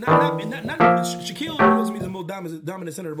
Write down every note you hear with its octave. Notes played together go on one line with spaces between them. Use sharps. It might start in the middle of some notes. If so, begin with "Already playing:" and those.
D#3 E3 D4
F3 A#3 E5
F#3 A3 G4